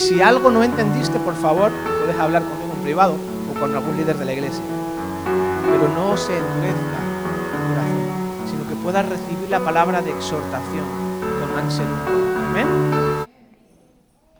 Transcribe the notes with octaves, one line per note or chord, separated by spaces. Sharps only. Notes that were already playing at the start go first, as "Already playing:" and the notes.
Already playing: F#4
F#3
F#2
D3
E3
E3
E2
E2 A4
E3
E3
F#3
F#3
A2
A2 A4
F#3
F#3
E3
E3
F#2
F#2 F#4
E3
F#4
E4
E3
E2 B3
D3
E2
F#3
E2
D3
F#3
F#3
A2
A2
F#3
F#3
F#3 B3
F#3
F#2
F#2
F#3
F#3
D2 A4
D3
D2
F#3 F#4
D2
D3 F#4
D2 A4